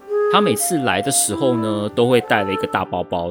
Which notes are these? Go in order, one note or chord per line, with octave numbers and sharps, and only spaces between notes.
G#4
F5
E4
F#5
A4